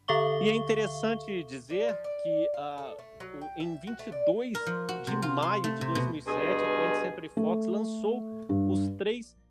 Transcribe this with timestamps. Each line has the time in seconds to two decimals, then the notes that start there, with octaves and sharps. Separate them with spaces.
0.08 D3 A4 E5 F5 C#6 G7
1.70 D5
1.89 F3
2.04 D5
2.54 F5
2.78 A4
2.99 A3
3.20 F#3
3.41 G5
3.60 E5
3.87 F#4
3.99 A3
4.12 D5
4.55 A#4
4.66 F3
4.89 F#4
5.07 C3
5.22 F4
5.42 C6
5.64 A3
5.81 C3
5.95 B2
6.27 G2 B2 G#4
7.37 A3
8.49 G2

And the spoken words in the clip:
E é interessante dizer que uh, em 22 de maio de 2007, a 20th Century Fox lançou os três